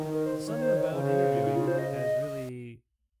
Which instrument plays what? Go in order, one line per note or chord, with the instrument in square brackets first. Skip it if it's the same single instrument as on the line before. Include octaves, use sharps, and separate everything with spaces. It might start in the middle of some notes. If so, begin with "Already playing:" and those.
Already playing: [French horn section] D#3
[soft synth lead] A#4
C5
[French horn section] D#3 [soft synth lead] C#5
[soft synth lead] C5
C#5
[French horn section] C#3 [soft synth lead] C5
[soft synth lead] F4
D#4
F4
C5
D#5
D#5